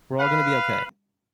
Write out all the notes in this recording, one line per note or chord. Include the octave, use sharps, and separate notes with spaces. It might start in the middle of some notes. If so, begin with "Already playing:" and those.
B4 F5 B5